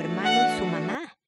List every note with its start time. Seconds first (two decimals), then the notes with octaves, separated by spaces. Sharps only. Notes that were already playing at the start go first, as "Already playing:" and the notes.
Already playing: E3 A3 D4 F#4 A4
0.24 F#5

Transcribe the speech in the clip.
hermano y su mamá.